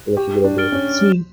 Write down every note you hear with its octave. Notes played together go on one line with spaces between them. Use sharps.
G4 C#6
D4
F6 A6 D7 G7
C#4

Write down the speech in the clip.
Pela seguradora. Sim.